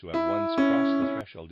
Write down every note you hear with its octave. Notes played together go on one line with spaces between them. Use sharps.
E4
C#4
C#4